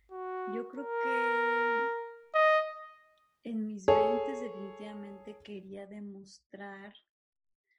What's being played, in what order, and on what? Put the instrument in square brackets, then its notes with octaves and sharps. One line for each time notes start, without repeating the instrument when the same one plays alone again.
[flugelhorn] F#4
A#4
D#5
[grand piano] G#4 A4 C#5